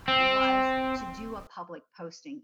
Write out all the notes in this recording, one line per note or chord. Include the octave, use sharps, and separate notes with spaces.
C4